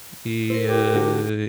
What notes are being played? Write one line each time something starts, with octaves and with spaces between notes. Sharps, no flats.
E4 A#4 C5
G4
D3 F#4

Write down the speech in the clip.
i, uh,